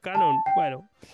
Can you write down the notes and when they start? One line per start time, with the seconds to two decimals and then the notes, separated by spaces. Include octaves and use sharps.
0.15 A5
0.46 G5